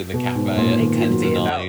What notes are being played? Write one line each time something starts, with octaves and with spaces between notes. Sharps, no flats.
B2
G#2
A#2
D#3
F#3